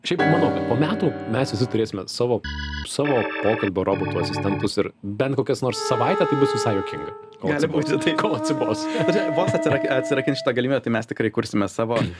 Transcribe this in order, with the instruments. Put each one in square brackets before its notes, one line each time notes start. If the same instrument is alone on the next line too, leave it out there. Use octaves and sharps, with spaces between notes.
[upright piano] G2 D#3 C#4 F#5 G#6 B6
[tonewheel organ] D2 B5 F#6 G#6
D#4 G4 A4 C#5 D5 A5
G#2 D3 D4 F#4 G#5
[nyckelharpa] G#4 A4
[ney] D#4
[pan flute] E5